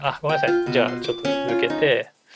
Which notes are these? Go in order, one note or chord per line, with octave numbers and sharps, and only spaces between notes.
G5
F4
B2
C6
D6
C#4
F4
D#4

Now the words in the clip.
あごめんなさい。じゃあちょっと続けて、